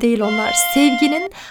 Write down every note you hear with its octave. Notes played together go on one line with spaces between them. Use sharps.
F5 C6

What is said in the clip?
değil onlar. Sevginin